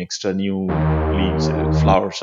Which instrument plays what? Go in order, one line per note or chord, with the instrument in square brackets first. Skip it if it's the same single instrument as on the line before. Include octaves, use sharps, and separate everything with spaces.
[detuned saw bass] D#2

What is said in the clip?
extra new leaves uh, flowers